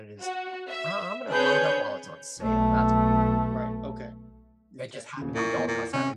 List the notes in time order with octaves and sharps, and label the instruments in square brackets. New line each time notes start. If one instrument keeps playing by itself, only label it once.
[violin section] F#4
E5
C4 D4 G#4 B4 C#5 G6
[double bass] B1 A3
[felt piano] D#1 C#3
[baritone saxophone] A#2 [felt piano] E4 C#6
[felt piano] E2 B3
[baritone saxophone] A#2
[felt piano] C3 [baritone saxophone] C#4